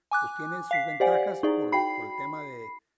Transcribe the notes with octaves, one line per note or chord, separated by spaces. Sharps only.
G#5 D6 F#6
F5 B6 C7
G4 C5 D5 F5 F#5 G#5
D#4 E4 G#4 D5 C#6
F#4 F5 G5 B5 C7